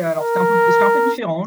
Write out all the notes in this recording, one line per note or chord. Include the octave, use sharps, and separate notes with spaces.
A#4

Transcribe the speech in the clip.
Alors c'était un peu, c'était un peu différent.